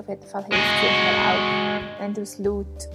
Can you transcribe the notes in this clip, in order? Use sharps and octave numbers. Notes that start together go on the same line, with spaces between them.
G#3 F#4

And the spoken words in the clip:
Auf jeden Fall hilft es sicher auch, wenn du es laut